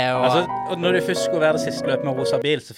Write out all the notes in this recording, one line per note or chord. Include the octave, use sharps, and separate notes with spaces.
B2 G3 B3 F#5 A#5
A#5
G5 B5
C#3 F#3 B3 A#4 C#5
C#5 E5
C#3 E3 B3 C#5 E5
C#5
B4 D5
A#2 A#3 A#4 C#5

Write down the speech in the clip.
og Altså, og når du først skulle være det siste løpet med rosa bil, så